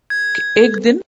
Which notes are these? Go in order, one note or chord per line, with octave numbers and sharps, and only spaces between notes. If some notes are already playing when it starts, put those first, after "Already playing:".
G#6